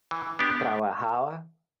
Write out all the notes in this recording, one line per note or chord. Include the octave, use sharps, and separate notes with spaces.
E3
B3 D4 G4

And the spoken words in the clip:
trabajaba